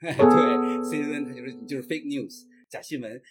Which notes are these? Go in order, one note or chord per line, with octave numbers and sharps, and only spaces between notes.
B3 G#4 A4 C#5